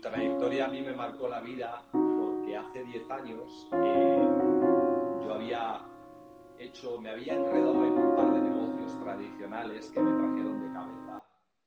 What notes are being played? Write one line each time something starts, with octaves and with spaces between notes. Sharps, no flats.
C#4 F4
D#4 F#4
C#4 F4
C#4 F4
C4 D#4
D#4 F#4
C#4 F4
C#4 F4
D#4 F#4
D#4 F#4
C#4 F4
C4 D#4
C4 D#4